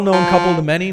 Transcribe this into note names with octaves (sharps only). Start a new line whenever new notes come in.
F3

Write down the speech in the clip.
known couple to many,